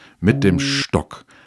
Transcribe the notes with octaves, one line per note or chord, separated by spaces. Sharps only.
C#3